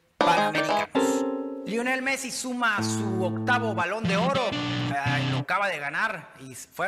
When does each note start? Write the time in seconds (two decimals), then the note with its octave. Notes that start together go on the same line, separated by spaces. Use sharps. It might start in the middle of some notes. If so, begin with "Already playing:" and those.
0.21 F3 F#3 B3 D4 E4
0.37 G#3 G#4 C5
0.55 D#3 D5
0.69 E3 G#3 E4
0.95 C4 C#4 G4 A4 A#4 C5
2.78 A2
4.05 F3 G3
4.35 G3 D5
4.52 B1 D4
5.06 C3 D4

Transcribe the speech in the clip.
Panamericanos. Lionel Messi suma su octavo balón de oro, eh, lo acaba de ganar y fue